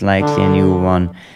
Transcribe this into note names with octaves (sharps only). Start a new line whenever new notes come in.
D3 D4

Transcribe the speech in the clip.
likely a new one.